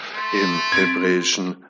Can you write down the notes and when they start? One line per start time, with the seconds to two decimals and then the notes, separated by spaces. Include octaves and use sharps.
0.14 A3 C6
0.72 C4 G#6 D7